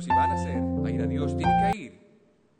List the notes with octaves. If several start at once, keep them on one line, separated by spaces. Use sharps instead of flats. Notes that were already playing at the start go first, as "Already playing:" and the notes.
Already playing: F3
F2 A5
F3
C4
D3
F2
F3
A#1 G5